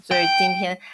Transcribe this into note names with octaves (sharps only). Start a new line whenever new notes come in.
G5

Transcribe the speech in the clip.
所以今天